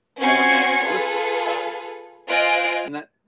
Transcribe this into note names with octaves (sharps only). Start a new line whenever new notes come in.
C4 C#4 F#4 C#6 G#6 C7
F4 G#4 A4 B4
F4 C5 D#5 G#5 F#6 D7